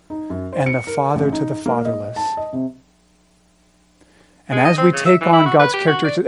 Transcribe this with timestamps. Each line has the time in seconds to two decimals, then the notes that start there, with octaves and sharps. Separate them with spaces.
0.10 D#4
0.30 F#2
0.53 C5
0.66 C#7
0.87 A#4
1.15 A1
1.32 D#4
1.66 A#3
1.85 D#5
2.16 A5
2.37 D#5
2.53 C3
4.52 G#3
4.65 D#5
4.78 C4
4.93 C#3
5.06 E5
5.21 E3
5.33 E4
5.46 F#4
5.59 B4
5.74 G4
5.87 F#4
6.04 D5